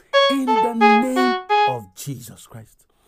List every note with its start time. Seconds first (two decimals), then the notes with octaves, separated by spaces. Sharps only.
0.14 C#5
0.48 A4
0.81 G#4
1.16 F#4
1.50 G#4